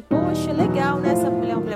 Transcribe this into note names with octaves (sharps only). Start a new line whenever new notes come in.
E2 B2 G3 D#4
E2 B2 F#3
A2 F3 F4
D#3 F#3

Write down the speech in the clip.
poxa, legal, né? Essa mulher é uma mulher